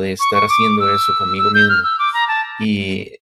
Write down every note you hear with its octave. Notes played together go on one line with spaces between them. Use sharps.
C#6
C#6
D6
E6
E6
G6
F6
E6
D6
A#5
A5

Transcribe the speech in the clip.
de estar haciendo eso conmigo mismo. Y